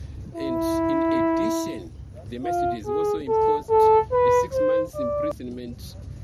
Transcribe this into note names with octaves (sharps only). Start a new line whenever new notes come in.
E4
F4
G#4
A4
A4
B4
C5
D5